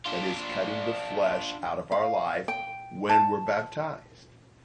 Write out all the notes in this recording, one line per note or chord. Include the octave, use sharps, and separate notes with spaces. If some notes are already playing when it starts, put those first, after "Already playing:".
D4 F4
F5
G5
A5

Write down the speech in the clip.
that is, cutting the flesh out of our life when we're baptized.